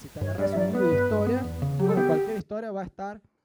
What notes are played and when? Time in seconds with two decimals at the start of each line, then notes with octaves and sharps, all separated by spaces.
0.21 G2 C#5
0.38 G2 D5
0.51 E5
0.56 F#3 D5
0.74 B3 B4
0.92 G2
1.10 G2
1.27 B3
1.44 E2
1.62 C#3
1.79 F#3 G4
1.88 A4
1.94 B3 G4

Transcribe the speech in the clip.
Si te agarras un libro de historia, bueno, cualquier historia va a estar